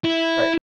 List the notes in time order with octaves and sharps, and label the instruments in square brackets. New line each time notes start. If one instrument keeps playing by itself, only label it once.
[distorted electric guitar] E4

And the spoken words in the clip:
Right.